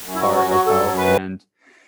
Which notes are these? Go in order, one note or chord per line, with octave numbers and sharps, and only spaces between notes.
F#2
E4
F#3 F#4
F#4
F#3 F#4
F#2 A4
F#2
B4